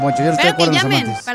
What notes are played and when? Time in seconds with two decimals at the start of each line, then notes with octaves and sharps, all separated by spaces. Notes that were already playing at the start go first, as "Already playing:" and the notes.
Already playing: F5
0.43 F#5
0.75 G5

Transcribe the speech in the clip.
Poncho. Yo no estoy de que acuerdo en amantes. para